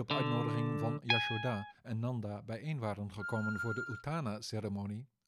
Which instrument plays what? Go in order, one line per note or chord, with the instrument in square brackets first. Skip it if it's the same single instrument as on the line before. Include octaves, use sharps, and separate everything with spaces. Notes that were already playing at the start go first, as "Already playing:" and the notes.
[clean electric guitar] D3
G#5
[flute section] F6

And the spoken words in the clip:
op uitnodiging van Yashoda en Nanda bijeen waren gekomen voor de Uttana-ceremonie,